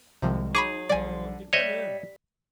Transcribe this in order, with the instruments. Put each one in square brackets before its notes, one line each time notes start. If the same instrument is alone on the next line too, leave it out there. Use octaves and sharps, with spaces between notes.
[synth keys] C2 D#3 G#3 [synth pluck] C3 F3
[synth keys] D#4 [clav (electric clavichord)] G#4 [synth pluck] B5 C#6 D6
[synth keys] B1 F3 G3 [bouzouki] D3 [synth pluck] D5 G#5
[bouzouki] G3 [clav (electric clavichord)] C#5 D#5 E5 [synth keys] B6